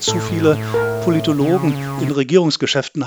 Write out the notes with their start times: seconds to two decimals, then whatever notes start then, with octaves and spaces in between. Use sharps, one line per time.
0.08 A2 A4
0.29 G#2
0.53 A2
0.74 A#4
1.41 C#3
1.68 D3
1.75 C#3
1.99 C3